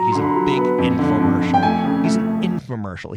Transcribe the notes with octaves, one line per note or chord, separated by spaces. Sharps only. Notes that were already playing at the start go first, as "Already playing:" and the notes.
Already playing: F#3 A#5
D3 C6
B5
F#3
B5
B3
F2
D3
F2
F2
G5
A3 G#5
C#3
A3
A3